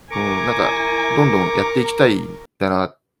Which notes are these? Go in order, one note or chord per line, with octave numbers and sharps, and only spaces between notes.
E4 A#4 G#5 A#5 C#6 D6